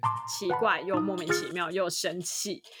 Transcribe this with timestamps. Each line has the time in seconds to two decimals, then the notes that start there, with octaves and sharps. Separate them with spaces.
0.03 A5 A#5 C6 D6
0.50 B4 F#5 A5 B5
0.94 D#4 D#6
1.29 F4 G#4 F6 A6 C#7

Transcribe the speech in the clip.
奇怪，又莫名其妙又生气